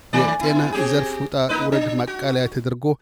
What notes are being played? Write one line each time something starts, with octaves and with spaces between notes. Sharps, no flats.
D#3 A3 D5
B3 E4
C4 G4 G#4
A#3 D#4 B4
D4
F#4